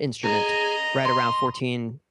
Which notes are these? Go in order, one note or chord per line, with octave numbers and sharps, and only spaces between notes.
G#4 D#5 A#5
C6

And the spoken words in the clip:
instrument, right around 14,